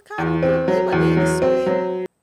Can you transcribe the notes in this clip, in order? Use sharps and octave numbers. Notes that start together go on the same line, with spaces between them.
E2
C4
F#3
E2
F#3
C4
F#3